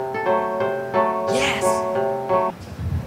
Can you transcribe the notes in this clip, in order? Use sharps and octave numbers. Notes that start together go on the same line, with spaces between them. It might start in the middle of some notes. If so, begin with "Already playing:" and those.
Already playing: C3
A4
F#3 A3 C5
C3 C5
F#3 A3 A4
C3
F#3 A3
C3
F#3 A3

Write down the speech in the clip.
Yes.